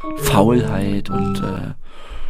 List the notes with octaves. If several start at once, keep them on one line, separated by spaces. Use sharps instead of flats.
D#4 C#6
D3 G#4
G1 A3
G2 C#3 G4 E6
C2 A#4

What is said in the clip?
Faulheit und äh,